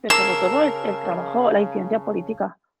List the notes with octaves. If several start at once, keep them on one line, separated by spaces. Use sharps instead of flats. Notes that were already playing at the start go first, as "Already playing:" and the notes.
C#3 A#4 A5 E6 C7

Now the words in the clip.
pero sobre todo el, el, trabajo, la incidencia política